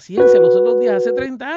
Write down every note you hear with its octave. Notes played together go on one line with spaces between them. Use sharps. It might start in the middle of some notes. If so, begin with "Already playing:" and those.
F#4 B4